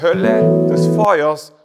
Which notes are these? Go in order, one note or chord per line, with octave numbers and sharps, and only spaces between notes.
F#3
A3 B3
E3
F#3
B4
E3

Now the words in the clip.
Hölle des Feuers